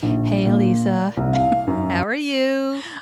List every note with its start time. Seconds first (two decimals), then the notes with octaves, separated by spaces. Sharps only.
0.03 A#1
0.45 A#2
1.17 C2
1.33 F5
1.67 F#2